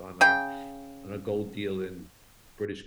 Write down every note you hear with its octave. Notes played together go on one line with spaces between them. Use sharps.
C#3 G5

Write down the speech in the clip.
on a on a gold deal in British